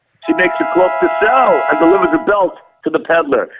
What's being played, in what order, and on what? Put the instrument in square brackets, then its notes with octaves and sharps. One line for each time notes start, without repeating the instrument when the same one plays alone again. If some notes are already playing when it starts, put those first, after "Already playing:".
[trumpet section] E5 F5 G#5 B5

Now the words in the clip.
she makes a cloak to sell and delivers a belt to the peddler.